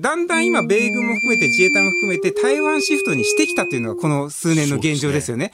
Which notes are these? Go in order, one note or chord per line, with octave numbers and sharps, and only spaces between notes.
A#3 D7
G#3 D#7
D7
C7
D7
A#3
D4
F4
G4
G#4
G4 D#7
G4
G#4
F4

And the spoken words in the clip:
だんだん今、米軍も含めて自衛隊も含めて台湾シフトにしてきたというのがこの数年の現状ですよね。